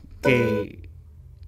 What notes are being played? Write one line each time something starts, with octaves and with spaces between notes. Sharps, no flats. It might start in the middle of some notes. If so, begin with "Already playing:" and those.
G#3 B4